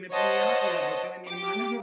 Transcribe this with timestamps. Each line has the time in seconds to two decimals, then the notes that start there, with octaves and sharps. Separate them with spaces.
0.12 C5 C#5 D#5 F#5 A5
1.27 G4 D6